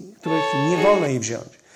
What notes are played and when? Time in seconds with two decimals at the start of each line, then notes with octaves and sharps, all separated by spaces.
0.25 A4 C#5
0.74 D#4 F#4 G#4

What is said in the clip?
których nie wolno jej wziąć.